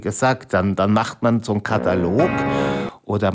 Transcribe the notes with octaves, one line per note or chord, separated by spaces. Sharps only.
B1
C#2 G2 A#2 C#3 F3 C#4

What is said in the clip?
gesagt, dann, dann macht man so einen Katalog oder